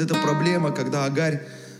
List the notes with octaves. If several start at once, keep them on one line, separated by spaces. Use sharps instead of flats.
D#4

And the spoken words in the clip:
эта проблема, когда Агарь